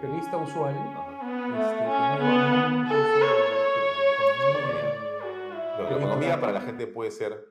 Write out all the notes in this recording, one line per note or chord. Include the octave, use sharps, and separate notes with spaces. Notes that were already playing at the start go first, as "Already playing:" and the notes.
Already playing: C#4
B3
A3
C#4
B3
A4
C#5
C#5
D5
D5
F#4
E4
D4
B3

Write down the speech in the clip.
periodista usual, ajá. este, que no ha llevado ningún curso de, de economía, Economía. ni de... Bueno, la economía para la gente puede ser